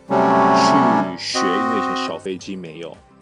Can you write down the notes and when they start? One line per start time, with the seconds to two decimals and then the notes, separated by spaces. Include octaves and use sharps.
0.10 C3 F#3 G3 A3 C#4
1.35 C4 F#4 D#5